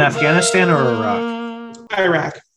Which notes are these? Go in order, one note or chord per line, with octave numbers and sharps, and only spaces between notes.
A#4 E5 F5
A#3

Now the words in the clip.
Afghanistan or Iraq? Iraq,